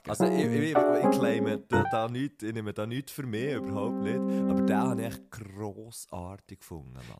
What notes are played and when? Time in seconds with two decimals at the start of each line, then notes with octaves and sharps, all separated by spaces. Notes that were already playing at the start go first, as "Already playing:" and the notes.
0.20 F#3 E4 F4 G#4
0.43 A#2 A#3
0.75 D4 F#4 G#4 D5 E5 F#5
1.02 G3 G#3 C4 C#4 G#4
1.73 G2 C3 F4 A4 A#5 F#6
1.85 G5
3.38 G3 C4